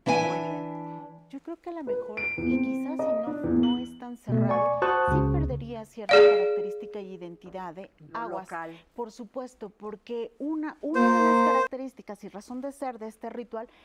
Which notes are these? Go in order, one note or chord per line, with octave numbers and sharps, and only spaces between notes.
E3 D4 E5 G#5
B4
D7
E2
C4
D#5
D4
E2
F#7
B2 A3
D5 G#5 C#6
F#4 C5 A5 C#6 D#6 F#6
C#2 C#3
G#4 D5 F5
A#3 C5